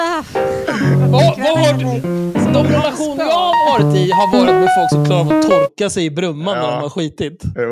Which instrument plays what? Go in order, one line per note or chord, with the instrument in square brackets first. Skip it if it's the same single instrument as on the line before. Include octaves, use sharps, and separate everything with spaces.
[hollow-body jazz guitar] G4 A#4 C5 G5
C#3 F#3 C#4
C3
F3
G#2 E3 G3 A#3 B3 D4
F#2 C#3 B3 D#4
[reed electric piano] A#5
D3
A#5
B3
F#4
F#5
D3
D#4
C#5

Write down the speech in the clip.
haft Vad- har du- De relationer jag har varit i har varit Ja. med folk som klarar av att torka sig i brumman när de har skitit.